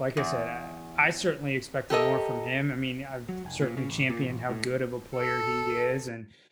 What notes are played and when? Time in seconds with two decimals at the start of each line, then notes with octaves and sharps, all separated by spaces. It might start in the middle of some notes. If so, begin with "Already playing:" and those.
0.17 E2
1.90 G4 A4 A#4 D#5
3.29 F#3
3.45 F1
3.61 A#2
3.77 C#3
3.89 A1
4.09 A#2
4.23 A1
4.49 A2
5.17 A4